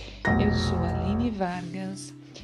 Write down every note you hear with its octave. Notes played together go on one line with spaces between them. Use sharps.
F1 B1 A#6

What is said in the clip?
Eu sou Aline Vargas,